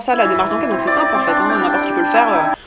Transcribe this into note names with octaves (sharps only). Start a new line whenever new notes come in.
E4
E3
E3
C4
D5
C4
D4
G5
G3
G5
E4
D#4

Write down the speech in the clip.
ça la démarche d'enquête. Donc c'est simple en fait, hein. n'importe qui peut le faire, euh,